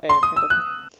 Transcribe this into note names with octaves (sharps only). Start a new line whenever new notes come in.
C6
D#6
E6
F#6